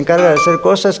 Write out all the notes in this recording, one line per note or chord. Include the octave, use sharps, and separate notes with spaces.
C4 D#4 G4 D#6
D6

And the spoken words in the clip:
encarga de hacer cosas